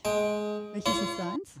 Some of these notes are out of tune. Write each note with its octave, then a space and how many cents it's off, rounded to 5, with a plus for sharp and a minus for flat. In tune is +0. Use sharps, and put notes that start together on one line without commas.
G#3 +15 G5 +15
F4 -35 C#5 +40